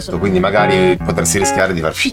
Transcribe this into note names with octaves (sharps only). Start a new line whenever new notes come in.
E2
C#3 F#3 C#4 G#4
E2
C#4 G#4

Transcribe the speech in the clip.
certo, quindi magari potresti rischiare di far